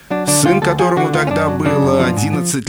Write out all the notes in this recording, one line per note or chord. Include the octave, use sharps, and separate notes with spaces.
F#3 D4
D3 D4
D2 F4
D2 A4
F3 G#4
D3 F#4
D2 F4
C#4
F#2 D4
F#3
C#3 D4
F#2
F3
G#2
F3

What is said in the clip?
сын которому тогда было 11